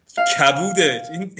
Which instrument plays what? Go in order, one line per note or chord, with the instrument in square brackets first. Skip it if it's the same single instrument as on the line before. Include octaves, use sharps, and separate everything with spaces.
[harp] F5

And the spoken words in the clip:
کبوده. این